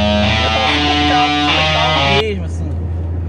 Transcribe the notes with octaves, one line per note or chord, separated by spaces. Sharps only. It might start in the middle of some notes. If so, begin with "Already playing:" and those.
Already playing: G#2
A2
D3
E3
D#3
C#3